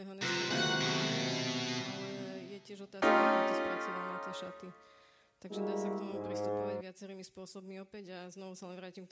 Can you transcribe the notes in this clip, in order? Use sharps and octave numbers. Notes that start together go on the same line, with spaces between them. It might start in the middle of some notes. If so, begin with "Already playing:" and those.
C3 F#3 F4 B4 C5
C3 D#3 G#3 A#3 F#4 F#5
B2
A3 C#4 D#4 F4 G4
G3 G#3 A#3 E4 F#4 G4
G#2